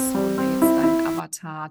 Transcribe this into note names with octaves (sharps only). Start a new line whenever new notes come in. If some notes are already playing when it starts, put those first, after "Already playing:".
Already playing: C4
G3
C4
E4
E4